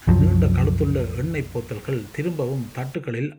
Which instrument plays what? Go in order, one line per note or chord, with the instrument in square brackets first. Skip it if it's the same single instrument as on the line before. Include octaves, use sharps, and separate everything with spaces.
[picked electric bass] C2 F#2 F3 F#3